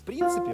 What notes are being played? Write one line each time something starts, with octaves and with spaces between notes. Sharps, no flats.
F4